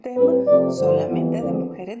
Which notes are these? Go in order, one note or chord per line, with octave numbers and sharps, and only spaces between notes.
A2 G3 C4 B4
C3 F3 A3 C4 D5
G2 D3 F3 C5
F2 E3 G3 B3
E2 D3 F3 C4 D5